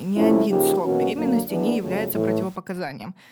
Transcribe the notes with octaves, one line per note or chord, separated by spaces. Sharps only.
C3 F3 A3 C#4 E4
C#3 F3 A#3 D#4 G4
B2 F#3 A#3 C#4 F#4
F#2 D3 F#3 A#3
E3 G#3 B3 D4
F2 C#3 F#3 A3
A2 E3 A3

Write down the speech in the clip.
Ни один срок беременности не является противопоказанием